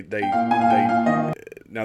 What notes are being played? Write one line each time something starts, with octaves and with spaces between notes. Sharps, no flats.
G5
A#2 F5
A#2 G#5
F5
A#2 G5
A#2 F5
D#3 D#5